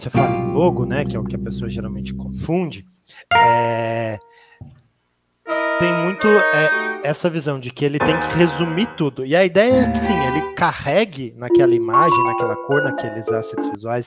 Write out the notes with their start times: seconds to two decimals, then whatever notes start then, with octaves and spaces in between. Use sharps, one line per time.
0.14 C2 B2 F#3 F4 G4 F5
3.31 A#4 F5
5.47 E4 A#4 D#5
6.19 D#4 A#4 C#5 D#5
6.70 A3 F#4 G4
8.00 D#2 B3 C5 G#5 A6 D#7
9.68 D#2 A2
10.03 G4 B4
11.50 F4
11.94 C#6
12.12 B5
12.25 G5
12.40 B4
12.71 C5
12.84 D4
12.98 E5
13.28 A4
13.58 D4